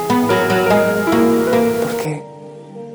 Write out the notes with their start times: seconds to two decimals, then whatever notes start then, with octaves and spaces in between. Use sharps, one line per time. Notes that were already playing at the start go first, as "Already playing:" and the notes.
Already playing: G#4
0.10 B3
0.29 F#3 A#4
0.50 F#3
0.66 A#4
0.70 G#3 G#4
1.07 E4
1.12 A#3 F#4
1.47 B4
1.53 A#3 A#4